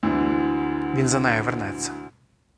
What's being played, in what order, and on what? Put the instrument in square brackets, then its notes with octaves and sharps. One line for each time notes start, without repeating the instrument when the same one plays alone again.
[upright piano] D2 D3 E3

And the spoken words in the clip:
Він за нею вернеться.